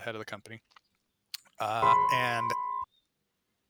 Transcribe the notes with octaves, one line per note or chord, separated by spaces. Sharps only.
B5 C6